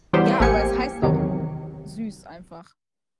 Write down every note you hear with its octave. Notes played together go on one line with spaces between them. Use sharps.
E3 F#3 G3 B3 G4 C5
A1 A#3 C4 G4 G#5 C#7
E2 C3 D#3 F#3